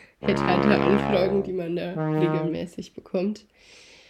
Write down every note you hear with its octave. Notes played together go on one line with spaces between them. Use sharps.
C#2
D#3